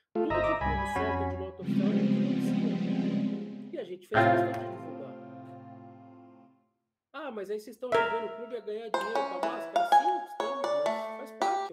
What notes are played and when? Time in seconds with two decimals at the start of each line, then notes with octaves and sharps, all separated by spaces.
0.15 A3 F4
0.30 G1 C5 D#5 E5 A#5
0.44 D6
0.61 C2 G2 G#5 B5
0.74 G3
0.96 F2 C#4 F#4
1.58 C#3 F3 G3 G#3 B3 C4
4.14 A2 C3 C4 F4
7.92 A#4 E5
8.94 C5
9.15 C#4
9.43 E3
9.76 F5
9.92 G#5
10.40 C#5
10.64 D5
10.86 A3
11.42 G4